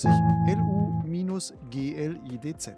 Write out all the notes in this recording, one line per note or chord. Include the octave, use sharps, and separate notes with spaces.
F2 A2 E3 G#5